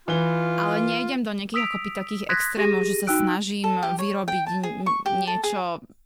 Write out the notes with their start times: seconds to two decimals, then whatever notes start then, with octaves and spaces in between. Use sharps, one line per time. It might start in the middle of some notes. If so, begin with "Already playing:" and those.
0.08 E3 F4 G7
1.54 D#6 E6 B6 D7 F7
2.29 C6 D#6 F#6 G#6 A#6 B6
2.57 G4 G#4 A#6 D#7
3.07 D#4 F#4 G5 E6 F#6 D7
3.64 A4
3.83 G4
3.99 C#5
4.28 G5
4.46 A5
4.63 G#4
4.86 C#6
5.06 G4
5.27 A4
5.43 G#4